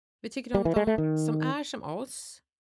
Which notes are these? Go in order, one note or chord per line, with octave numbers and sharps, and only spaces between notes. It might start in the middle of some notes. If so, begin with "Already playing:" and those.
G3
E3
G#3
A3
D#3